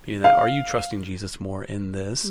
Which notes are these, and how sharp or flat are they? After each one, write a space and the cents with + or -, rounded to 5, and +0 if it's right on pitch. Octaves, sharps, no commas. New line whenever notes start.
F5 +0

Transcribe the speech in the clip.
Meaning that are you trusting Jesus more in this?